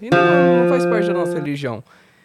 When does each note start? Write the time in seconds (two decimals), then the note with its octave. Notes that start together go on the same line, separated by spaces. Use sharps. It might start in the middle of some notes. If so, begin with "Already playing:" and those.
0.12 F3